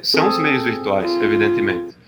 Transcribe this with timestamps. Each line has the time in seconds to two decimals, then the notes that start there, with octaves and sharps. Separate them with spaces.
0.14 C4 G#4 A4
1.01 F4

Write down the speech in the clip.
são os meios virtuais, evidentemente.